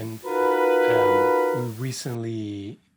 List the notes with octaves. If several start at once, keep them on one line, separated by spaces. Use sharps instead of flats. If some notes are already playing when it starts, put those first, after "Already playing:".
D#4 F4 F#4 A#4 B4